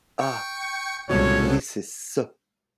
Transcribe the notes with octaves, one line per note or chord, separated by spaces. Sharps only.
G5 C#6 C#7
C2 A#2 C#3 G#3 B3 F#4 A4 C#5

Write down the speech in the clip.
Ah, oui, c'est ça.